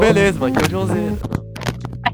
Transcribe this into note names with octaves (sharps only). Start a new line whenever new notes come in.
E3
A1
C4
F#2
G#2
G#3